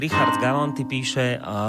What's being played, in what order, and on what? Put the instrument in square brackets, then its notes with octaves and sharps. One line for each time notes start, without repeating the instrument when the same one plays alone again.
[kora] C4 D4 D#4 C5